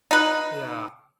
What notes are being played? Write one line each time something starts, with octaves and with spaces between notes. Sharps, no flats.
D#4 B4